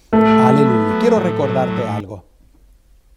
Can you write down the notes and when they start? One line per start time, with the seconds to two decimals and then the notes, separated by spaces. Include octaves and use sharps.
0.13 A2 A3
0.38 F#3
0.65 B3
0.91 F#3
1.16 A2
1.42 F#3
1.68 A2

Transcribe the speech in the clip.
Aleluya. Quiero recordarte algo.